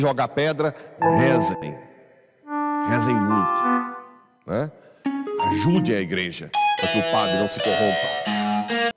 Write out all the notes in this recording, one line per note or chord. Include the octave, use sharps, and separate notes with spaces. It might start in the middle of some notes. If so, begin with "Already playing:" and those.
E3 B4 G#5 A5
D4
F4 G4 A5
B3
C#4
G#4
A#5
D#4
F3
G#5
B4 E5
D5 E5
G#2
A#3